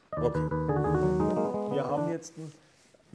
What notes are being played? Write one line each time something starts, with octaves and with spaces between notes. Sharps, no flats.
D#5
D#2 D5
D#2 B4
D#2 B4
D3 G#4
F#4
D#2 G#4
F#4
F#3
G#3 D#4
G#3 A#3
B3
G#3
D3 B3
D3
D4